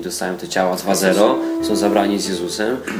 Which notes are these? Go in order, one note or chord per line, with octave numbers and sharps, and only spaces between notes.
E4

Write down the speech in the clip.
dostają te ciała 2.0, są zabrani z Jezusem,